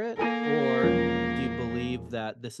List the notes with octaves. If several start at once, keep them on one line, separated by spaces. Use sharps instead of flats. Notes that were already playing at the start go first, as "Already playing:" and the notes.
A#3 A4 A#4 G#5 D#7
E1 F3 C#4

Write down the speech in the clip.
it? Or do you believe that this